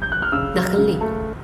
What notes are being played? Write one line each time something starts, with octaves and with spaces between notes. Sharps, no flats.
G6
F#6
F6
C#3 E6
F#3
C#3
A3